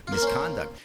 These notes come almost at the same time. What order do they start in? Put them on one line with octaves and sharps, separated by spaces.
F4 A#3 A#4 C#4 C5